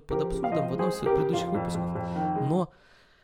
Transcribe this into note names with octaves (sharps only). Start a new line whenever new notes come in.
F3 G4 A#4
C#3
F5
F3 C5 D#5
G#3
G#4 C5
G#3
G4 A#4
C#3
F2 F4
F2
F2
F2
D#3
G#3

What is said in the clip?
под абсурдом в одном из своих предыдущих выпусков. Но